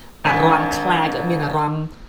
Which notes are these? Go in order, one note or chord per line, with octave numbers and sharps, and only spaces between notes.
G#1 D4 G#5 B6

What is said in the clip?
អារម្មណ៍ខ្លាចអត់មានអារម្មណ៍